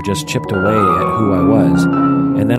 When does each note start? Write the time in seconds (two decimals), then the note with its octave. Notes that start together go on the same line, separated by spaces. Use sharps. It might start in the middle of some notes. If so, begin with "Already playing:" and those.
Already playing: D3 B5
0.09 D#2
0.28 D#2
0.45 F#3
0.54 F6
0.64 E2 E6
0.77 D#6
0.83 F#3
0.89 D6
1.01 E2 C#6
1.19 C#3
1.37 C#3 D6
1.56 F2
1.74 F2 F6
1.93 C#3 E6
2.12 E2
2.30 C3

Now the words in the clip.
just chipped away at who I was, and then